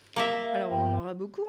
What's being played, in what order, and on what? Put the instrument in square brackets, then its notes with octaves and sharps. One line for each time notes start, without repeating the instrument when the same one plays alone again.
[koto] A#3 A#4 E5 [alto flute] F5
[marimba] G2 B3 [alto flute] G5